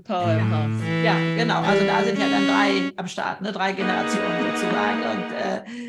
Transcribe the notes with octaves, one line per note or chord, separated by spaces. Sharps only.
A2
E3
G3
C#4
A#3 D#4 G#4 B4 D#5 F#5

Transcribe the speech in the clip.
Power ja. im Haus. Ja, genau. Also da sind ja dann drei am Start, ne? drei Generationen sozusagen. Und äh,